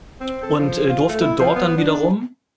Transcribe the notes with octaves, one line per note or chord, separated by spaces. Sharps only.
C4
A4
F3
F4
A3
E4
F3
B3
D4